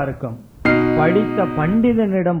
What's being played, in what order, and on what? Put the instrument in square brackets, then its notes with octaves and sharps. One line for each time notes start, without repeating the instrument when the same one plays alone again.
[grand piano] B2 D#4 F6 C7